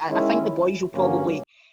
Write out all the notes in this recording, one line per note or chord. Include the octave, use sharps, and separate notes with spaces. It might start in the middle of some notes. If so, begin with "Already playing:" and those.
D#3 G#3 C#4 E4
G2 D3 F#3 A#3 C#4